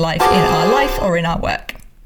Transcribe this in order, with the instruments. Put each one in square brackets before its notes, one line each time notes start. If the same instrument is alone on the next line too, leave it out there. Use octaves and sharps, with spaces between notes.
[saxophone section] G#3 C5 [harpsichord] F4 F#4 B4 [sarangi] G#4 [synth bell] A5 D6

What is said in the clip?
life in our life or in our work.